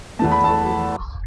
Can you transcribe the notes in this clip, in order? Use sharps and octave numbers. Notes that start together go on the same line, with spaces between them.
E2 E3 A3 A5
B5
A4 A5